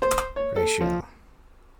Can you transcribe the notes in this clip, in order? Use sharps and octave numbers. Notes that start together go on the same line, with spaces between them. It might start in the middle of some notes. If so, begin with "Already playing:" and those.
C5
C#5
A4
F3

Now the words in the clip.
ratio.